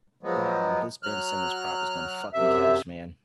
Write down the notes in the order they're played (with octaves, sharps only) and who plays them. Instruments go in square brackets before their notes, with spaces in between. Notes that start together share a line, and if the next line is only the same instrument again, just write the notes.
[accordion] F3 F#3 G#3 B3
F#3 F6 F#6
F#2 C3 E5